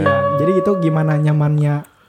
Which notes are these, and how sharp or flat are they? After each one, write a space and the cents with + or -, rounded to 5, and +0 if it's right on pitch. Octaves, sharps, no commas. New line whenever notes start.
C#5 +30